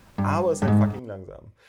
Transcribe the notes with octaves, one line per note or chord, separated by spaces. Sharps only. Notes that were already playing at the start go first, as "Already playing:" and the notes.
G2
G2
G#2